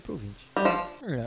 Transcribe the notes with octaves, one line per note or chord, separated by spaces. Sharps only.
G3
F3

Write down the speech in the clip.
para o ouvinte. É,